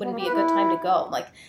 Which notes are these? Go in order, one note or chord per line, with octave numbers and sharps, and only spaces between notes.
B3
A#3
G4
B4
E4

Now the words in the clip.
wouldn't be a good time to go. I'm like,